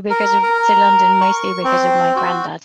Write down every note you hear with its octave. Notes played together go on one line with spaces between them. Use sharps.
A#4
A#4
C#6
C4
F#4